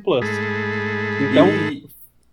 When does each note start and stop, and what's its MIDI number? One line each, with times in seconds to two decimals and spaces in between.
0.22 1.69 44
0.22 1.69 56
0.22 1.69 57
0.22 1.69 68
0.22 1.69 81
0.22 1.69 83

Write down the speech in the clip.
Plus. Então, E-